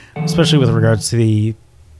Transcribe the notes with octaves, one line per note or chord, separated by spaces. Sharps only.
D#2 D#3 F3 A4 D5 F#5